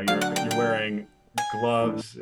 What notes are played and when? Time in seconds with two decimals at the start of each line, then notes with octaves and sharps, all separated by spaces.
0.07 D3 F#3 A3 D4 F#4 F5
0.21 F#5
0.36 G5
0.51 G5
1.38 G#5
1.81 A2 E3 A3 D4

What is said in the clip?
you're you're wearing gloves